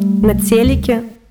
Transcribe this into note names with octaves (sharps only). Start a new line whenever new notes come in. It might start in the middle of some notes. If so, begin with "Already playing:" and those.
Already playing: G3 A3
C2 C3
F1 D#2 C#3